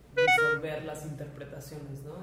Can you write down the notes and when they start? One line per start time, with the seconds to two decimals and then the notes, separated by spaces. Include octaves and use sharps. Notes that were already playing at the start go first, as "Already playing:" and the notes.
0.18 B4
0.28 F#5
0.38 A#4